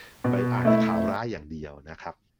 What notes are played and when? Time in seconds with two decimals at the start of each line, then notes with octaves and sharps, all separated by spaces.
0.24 B2
0.65 A3 E4